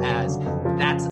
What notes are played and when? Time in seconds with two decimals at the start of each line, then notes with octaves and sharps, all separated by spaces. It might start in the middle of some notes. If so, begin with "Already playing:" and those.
Already playing: F1 F#3
0.10 C#3
0.28 D3
0.46 F2
0.65 C#3 F3
0.83 C#3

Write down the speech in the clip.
as that's